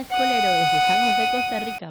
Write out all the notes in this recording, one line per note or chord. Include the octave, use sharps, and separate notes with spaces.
F#5 D#6